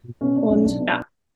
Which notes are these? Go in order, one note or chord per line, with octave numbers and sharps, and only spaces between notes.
B2 C#4
B2 D4
B1 C#4
B1 D4
B2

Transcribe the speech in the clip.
Und ja.